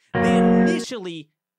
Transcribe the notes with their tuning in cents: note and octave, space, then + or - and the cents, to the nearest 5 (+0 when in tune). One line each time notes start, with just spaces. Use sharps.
F#3 -10 A#3 +0